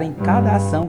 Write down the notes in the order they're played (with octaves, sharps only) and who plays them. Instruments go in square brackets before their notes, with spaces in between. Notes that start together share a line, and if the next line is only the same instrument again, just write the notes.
[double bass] G2